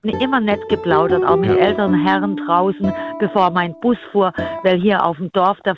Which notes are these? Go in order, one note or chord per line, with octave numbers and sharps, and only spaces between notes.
A4
A4
A4
G4
F#4
G4
F#4
E4
D4
E4
E4